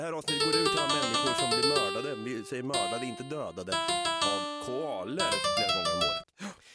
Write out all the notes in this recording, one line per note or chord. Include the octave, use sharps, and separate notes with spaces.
A#4
A4
A4
G4
E4
D4
C4
D4
E4
F4
A4
A4
G4
F4
E4
F4
E4
D4
E4
C5
D5
F5
E5
D5
E5